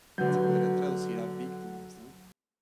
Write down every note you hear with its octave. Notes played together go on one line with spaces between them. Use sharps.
D3 F#3 B4 G6